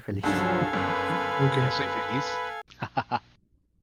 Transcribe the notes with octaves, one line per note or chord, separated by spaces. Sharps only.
C2 G2 F3 F#3 C#4 A4 F5 G#5
G1 F#2 B4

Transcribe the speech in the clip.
feliz. ok. Yo soy feliz.